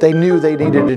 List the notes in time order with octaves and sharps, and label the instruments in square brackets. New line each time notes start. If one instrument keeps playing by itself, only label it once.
[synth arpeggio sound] G6
G#4
A#2 C#3 G3 E4
G#3 B3 C4 D4 C5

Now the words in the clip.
they knew they needed to